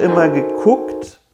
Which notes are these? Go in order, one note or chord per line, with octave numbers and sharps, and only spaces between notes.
D#4 F#4 A4 A#4 C5 G#5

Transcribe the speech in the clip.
immer geguckt,